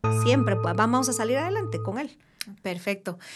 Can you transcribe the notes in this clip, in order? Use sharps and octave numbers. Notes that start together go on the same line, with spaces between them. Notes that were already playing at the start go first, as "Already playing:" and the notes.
A2 A4 D#6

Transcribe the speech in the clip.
Siempre pues, vamos a salir adelante con Él. Perfecto.